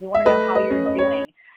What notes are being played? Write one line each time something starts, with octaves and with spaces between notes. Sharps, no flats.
E5
A3 B4 D#5
B4 D#5
C#4
D#5
C#5